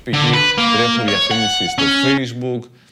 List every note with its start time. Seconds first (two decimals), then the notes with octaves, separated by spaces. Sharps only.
0.13 D3
0.34 B4
0.58 A#3
1.08 C#5
1.31 F#5
1.78 C#4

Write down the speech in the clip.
Π.χ. τρέχω διαφήμιση στο Facebook,